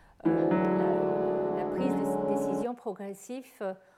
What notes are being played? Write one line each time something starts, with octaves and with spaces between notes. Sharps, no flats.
D2 D3 E3 G#3 D4 F#4
F#3
D3 F#3 G#3 C#4